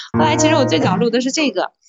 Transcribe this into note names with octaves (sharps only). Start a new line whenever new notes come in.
A#2
D#4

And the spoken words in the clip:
后来其实我最早录的是这个，